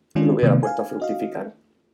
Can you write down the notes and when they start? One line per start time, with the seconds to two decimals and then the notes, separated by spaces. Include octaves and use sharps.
0.15 D#3 G#3 C#4 D4 F4
0.43 C3 D#3 A3 B3
0.63 F5 G#5
1.00 F#4 D#5 F5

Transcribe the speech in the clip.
lo hubiera puesto a fructificar.